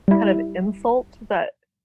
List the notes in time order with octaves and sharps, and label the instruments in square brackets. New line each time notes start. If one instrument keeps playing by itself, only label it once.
[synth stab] G3 E4